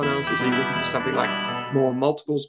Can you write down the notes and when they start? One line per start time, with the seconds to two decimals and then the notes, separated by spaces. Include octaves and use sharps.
0.02 E2 E4
0.27 G4
0.40 B2 G3 B3
0.52 E4
0.76 E2 E4
1.00 D4
1.13 B2 G3 B3
1.24 E4
1.48 B2 A4